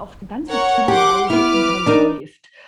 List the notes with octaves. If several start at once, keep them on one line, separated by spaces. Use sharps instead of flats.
A#4 C#5 F#5
G4 F#5 C6 D6
B3 E4 B4 D6 F6
D4 D#4 A#4